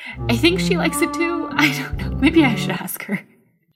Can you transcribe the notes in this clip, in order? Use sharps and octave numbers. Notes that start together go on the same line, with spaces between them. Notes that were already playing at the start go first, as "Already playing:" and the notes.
C2 A#2
F3
D4
D3
F#1 C2
D3 F#3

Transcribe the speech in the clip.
I think she likes it too. I don't know. Maybe I should ask her.